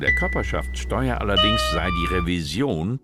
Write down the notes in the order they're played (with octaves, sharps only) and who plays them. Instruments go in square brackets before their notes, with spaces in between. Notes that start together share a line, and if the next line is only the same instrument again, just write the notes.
[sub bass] B1 [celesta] B6
[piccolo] D#5 [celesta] F#7
[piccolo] D6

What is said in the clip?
der Körperschaftssteuer allerdings sei die Revision